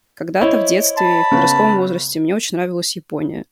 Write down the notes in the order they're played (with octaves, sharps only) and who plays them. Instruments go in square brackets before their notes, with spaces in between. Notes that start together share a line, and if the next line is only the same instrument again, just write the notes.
[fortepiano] E4 [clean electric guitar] C5 C#5 D#5
[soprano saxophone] A5 [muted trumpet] B5
[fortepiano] C#3 B3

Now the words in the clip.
Когда-то в детстве, в подростковом возрасте мне очень нравилась Япония.